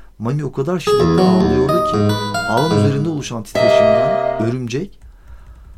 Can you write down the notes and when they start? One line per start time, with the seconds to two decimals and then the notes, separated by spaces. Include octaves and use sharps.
0.87 G#4
1.00 E2
1.18 F#3
1.41 D#2
1.69 D#5
1.94 G#2
2.09 B4
2.35 F5
2.57 B4
2.71 G#2
3.55 C3 A#3 D#5 E5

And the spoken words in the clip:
Mami o kadar şiddetle ağlıyordu ki ağın üzerinde oluşan titreşimden örümcek